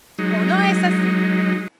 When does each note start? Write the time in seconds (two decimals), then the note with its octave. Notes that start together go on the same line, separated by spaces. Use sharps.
0.18 F#3 G#3 D#4